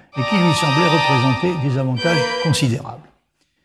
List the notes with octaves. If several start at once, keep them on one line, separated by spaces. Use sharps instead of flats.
D5 G5 A5 A#5 D6 D#6
A#3 B4 B5 G6 D7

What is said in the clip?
et qui lui semblait représenter des avantages considérables.